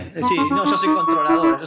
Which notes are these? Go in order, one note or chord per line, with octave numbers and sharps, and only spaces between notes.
B3 B5
C#4 C6
C#4 C#6
D4 C#6
D#4
E4
E4
E4